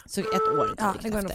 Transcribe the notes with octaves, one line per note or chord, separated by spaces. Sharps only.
A4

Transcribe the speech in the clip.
Så ett år Ja, det går efter.